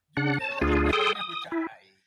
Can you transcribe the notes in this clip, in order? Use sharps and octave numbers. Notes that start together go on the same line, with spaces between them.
C#3 D4 F#5
A5
D2 D4 F4 G#4
G#4 A4 G5 C6 D#6
D#6
E4